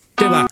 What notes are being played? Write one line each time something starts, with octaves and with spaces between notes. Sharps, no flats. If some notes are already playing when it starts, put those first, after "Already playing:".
F#3 B3